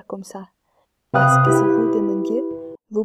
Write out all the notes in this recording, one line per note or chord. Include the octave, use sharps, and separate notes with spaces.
C3 B4 F5 G5 D#6 F#6
E4 G4 B4